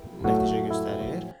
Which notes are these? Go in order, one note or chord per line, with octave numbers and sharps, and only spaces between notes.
A2 F#3 A3 F#4
E4